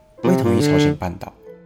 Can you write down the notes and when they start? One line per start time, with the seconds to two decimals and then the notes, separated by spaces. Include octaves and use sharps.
0.24 A#2
0.28 C3
0.44 A#2
0.60 D3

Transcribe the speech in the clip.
为统一朝鲜半岛，